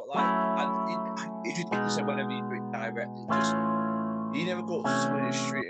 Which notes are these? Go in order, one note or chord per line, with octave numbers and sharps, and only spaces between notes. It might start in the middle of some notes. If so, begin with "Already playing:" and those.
F#3 A3 C#4 E4
B2 G#3 B3 D#4
A2 E3 A3 C#4 F4
C3 E3 A3 C#4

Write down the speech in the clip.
like I, it, it's ridiculous that whenever you do it directly, it's just you never go to someone in the street